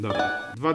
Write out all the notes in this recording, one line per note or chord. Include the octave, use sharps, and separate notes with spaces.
D5 F#5 G#5